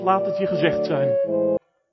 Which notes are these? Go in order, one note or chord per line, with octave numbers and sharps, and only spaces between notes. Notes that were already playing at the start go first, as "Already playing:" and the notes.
Already playing: A#2 G3
D5
D3 F#3 A3
C#5
A2 E3 G#3 C5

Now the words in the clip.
Laat het je gezegd zijn.